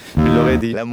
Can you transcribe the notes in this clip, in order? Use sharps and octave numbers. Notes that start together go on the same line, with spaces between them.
D#2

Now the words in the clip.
Je leur ai dit,